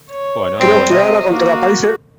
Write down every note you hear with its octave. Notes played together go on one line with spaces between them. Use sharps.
C#5
G3 C4
C3 D#5
A#3 F#4